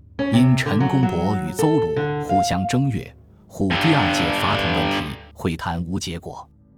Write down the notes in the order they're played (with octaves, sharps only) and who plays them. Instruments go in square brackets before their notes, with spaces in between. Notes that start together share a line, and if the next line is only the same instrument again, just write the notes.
[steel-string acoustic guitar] C#4
C3
D3
F#3
F#3
A4
D3
F5
[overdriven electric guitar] G2 D3